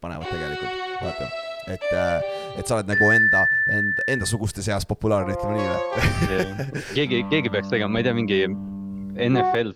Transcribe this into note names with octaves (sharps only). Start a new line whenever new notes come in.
F#4
E5
D5
G4
A6
F3
C#5
G4
G2
F#4